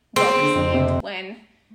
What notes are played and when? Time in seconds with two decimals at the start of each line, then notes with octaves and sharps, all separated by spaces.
0.16 G#3 C4
0.36 D3
0.55 F2
0.74 C3